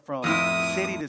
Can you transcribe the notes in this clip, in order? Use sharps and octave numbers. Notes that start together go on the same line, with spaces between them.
F2 A2 E4 D#6